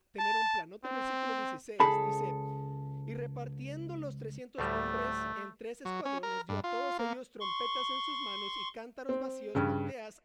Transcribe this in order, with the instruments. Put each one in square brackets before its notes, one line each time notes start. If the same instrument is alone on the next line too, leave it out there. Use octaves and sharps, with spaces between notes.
[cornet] A5
C4
[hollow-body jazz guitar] C#2 G#4 A4 A5 B5
[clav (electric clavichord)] D2 A2 G3 [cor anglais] A3
[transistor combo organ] F#3
C#4
A#4
G2
F4
A#3
[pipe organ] C6 C#6
[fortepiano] C4
G2 C#3